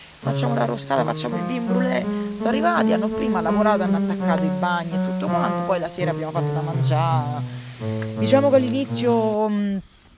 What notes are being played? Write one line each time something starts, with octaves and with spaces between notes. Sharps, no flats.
C#3
D#3
F3
F#3
G#3
A3
A3
A3
G#3
G3
F#3
F#3
F3
D#3
D3
C3
B2
A2
A2
A2
A#2